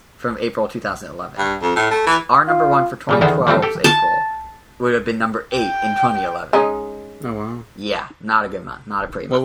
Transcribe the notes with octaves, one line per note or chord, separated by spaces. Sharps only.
G2
F2
A2
A3
E3
F4
A#2 C#3 G3
E2 D3 D#3 B3 C5
F3 G3 A3 C4
G4 A4
A5
G5
G#3 C#4 D#4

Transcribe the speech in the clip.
from April 2011. Our number one for 2012's April would have been number eight in 2011. oh wow. Yeah, not a good month, not a pretty What month.